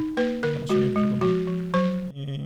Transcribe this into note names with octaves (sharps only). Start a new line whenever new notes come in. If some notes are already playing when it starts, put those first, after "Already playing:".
Already playing: D#4
A#3 B4
D3 A#4
G#3 F#4
G#3
F3 F#4
F3
F#3 C5